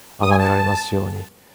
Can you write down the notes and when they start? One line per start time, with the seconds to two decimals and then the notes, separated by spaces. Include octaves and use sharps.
0.23 D#6
0.31 G#5
0.39 A5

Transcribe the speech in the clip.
崇められますように